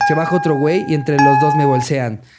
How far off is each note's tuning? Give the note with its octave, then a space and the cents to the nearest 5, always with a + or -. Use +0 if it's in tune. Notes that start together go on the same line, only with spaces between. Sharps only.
G#5 -40
G#5 +35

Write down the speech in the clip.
Se baja otro güey y entre los dos me bolsean.